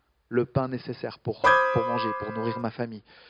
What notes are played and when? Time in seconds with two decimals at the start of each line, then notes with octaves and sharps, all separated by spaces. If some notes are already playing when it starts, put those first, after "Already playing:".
1.44 C5 B5 D6 D#6 G6 G#6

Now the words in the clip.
le pain nécessaire pour, manger, pour nourrir ma famille?